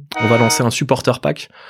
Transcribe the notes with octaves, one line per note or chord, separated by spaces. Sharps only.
D#4 A#4 F#5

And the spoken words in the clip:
on va lancer un supporter pack.